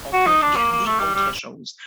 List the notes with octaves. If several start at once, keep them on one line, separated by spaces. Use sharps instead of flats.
F#4
D#4
D4
A#3
A#3
A3
G3
G3